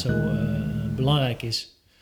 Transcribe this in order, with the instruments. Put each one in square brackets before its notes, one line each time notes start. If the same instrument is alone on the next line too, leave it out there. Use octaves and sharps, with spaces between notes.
[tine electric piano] D2 D#3 G#3 F#6